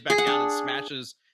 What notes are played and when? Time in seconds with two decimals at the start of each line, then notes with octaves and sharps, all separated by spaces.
0.10 G#4
0.18 F#5
0.27 D4